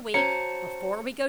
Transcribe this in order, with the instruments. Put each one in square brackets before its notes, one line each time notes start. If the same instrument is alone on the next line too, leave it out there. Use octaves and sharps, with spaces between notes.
[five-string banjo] C#4 [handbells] F#4 C5 A5 [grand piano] A#5 [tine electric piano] C#7